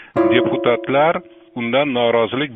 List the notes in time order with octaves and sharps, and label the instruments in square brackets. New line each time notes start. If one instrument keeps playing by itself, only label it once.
[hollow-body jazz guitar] E4 F4 C#5 D5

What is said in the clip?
deputatlar undan norozilik